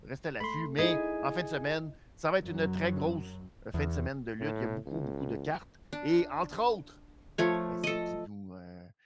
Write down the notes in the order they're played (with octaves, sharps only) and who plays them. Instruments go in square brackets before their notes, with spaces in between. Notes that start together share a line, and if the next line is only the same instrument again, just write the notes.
[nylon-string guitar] A3 [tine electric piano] B5 C6
[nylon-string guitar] D#4 E4 [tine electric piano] G#4 G#5
[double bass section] F#2 F#3
[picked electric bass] E2
[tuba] A2
C#2
[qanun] D4
F3 A3 C#5
A4 D#5